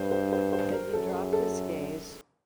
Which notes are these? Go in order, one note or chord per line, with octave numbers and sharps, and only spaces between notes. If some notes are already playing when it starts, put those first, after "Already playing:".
Already playing: G2 B4 C5
C5
C5
C5
A#4
F#2 A4
G#4
A4